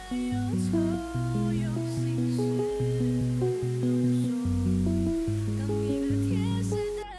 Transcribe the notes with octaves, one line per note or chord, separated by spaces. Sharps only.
B3
G#2
F#3
E4
E4
B2
G#3
B2
E4
B2
B3
G#4
G#4
B2
B3
B2
F#4
B2
B3
B2
B3
F#2
F#3
E4
E4
G#2
G#3
G#4
C#4
G#2
F#3
G#2
G#4